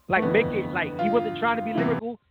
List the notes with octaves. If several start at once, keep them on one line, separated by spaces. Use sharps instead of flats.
A3
G1 F2 E3 B3
F4
C3 E3 B3 E4